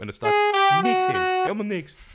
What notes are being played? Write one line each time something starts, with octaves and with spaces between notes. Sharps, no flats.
G#4
G4
F#4
F#4